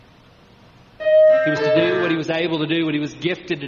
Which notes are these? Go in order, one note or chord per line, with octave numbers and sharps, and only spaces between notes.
D#5
C4
D3 A4
A2 C3